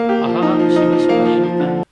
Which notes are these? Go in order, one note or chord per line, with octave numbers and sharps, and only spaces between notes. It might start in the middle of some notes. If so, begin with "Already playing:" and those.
Already playing: A#3
G4
F3
D#4
F3
D#4
F3
A#3
F3
F3
D3